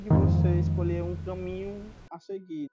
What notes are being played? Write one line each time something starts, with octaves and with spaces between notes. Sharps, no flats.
F2 G#2 D#3